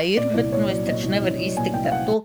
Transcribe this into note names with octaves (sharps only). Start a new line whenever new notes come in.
A#2 D5
C2 D5
A#2 C#5
F#3 D5
A#2 D#5
C2
C2
F#3
A#2 G#5
C2 G5
F5
F#5